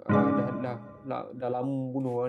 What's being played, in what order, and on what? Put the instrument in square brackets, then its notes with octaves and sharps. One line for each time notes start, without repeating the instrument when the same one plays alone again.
[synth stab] G#2 C#3 D5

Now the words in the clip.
uh, dah, dah, dah, dah lama bunuh.